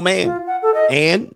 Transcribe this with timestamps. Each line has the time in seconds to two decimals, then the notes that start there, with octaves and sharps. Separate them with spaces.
0.23 F4
0.47 F#5
0.63 A4
0.74 D#5